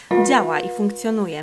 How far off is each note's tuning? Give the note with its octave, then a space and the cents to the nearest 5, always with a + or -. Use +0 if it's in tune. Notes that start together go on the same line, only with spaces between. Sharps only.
F4 +45 B4 -35